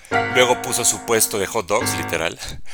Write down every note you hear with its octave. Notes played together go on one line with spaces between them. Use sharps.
G#1 A#4 F5 F#5 F6 B6
G#1